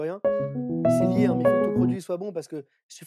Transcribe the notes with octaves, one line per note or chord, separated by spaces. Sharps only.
G#3 C#5
C#3
B3
E3
B2 E5
F#3
B2
B3
G#3 C#5
G#3
B2